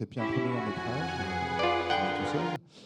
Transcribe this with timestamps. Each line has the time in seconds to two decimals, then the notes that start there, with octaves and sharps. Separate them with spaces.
0.18 C#4 E4 G4
0.47 F2 F#4 F#5 G#5
1.22 G#4 B4 F#5
1.59 F4 D5
1.90 D3 F4 A#4 F#5 G5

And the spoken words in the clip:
Et puis, un premier long métrage signé tout seul,